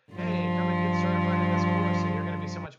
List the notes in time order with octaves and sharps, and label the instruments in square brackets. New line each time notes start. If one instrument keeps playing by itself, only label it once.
[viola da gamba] G2 F3